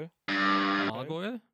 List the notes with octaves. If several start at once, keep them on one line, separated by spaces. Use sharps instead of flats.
G2